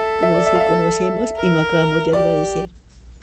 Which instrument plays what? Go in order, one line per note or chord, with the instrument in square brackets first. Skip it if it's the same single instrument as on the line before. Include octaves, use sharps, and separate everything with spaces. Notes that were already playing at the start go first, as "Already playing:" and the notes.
Already playing: [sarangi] A4 [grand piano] E5
[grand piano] E5
D5
E5
F5
E5
[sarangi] A#4
[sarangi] G4 [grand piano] D5